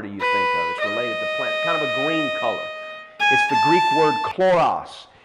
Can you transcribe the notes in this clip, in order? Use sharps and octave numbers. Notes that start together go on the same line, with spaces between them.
B4
D#5
G#5
A5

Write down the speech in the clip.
do you think of? It's related to plant, kind of a green color. It's the Greek word chloros.